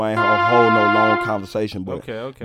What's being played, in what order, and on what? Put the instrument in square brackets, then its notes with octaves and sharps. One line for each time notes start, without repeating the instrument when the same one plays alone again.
[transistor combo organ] F4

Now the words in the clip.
I ain't a whole no long conversation, but Okay, okay.